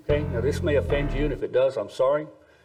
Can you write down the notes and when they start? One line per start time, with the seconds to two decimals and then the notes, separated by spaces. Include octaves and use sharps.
0.09 F1
0.88 D1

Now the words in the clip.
okay? Now, this may offend you, and if it does, I'm sorry,